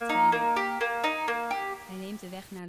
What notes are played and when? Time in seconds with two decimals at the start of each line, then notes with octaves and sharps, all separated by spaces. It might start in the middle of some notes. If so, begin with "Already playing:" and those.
Already playing: A#3
0.09 D#4
0.32 A#3
0.56 G4
0.81 A#3
1.04 D#4
1.28 A#3
1.51 G4